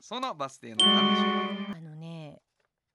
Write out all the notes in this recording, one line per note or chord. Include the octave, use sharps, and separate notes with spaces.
G3 G#3 F#4 D5 G7